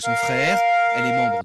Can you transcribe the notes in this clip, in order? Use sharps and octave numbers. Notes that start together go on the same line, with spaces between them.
A#4 F5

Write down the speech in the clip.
son frère. Elle est membre